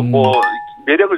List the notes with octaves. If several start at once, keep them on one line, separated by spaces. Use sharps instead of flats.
A#5
G#5
A6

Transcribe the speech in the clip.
음. 뭐 매력을